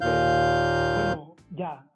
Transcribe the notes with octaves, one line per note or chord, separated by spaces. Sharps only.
D#2 A#2 F5 G6